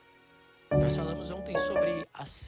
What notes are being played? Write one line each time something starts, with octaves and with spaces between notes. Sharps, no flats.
D2 D3 F#3 D5
C#5
D5